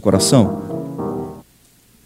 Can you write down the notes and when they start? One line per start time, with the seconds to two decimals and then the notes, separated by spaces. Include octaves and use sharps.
0.11 G#2 E3 A#3 E4 G4
0.40 G#1 G2 E3 A#3
0.69 C#3 E3 A#3 E4
0.98 E1 E2 D#3 G3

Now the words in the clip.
coração?